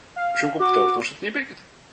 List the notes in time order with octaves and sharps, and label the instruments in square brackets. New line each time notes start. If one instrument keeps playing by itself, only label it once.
[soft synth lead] F5
[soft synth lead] F#4 [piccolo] D6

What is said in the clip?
Почему губка таур? Потому что это не бегет.